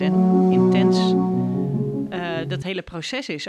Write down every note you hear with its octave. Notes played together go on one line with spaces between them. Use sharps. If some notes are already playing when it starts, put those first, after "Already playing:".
Already playing: F#3
A3
C#4
B2
B2
A3
C#4
B2
C#3
G#3
C#4
F#4
C#3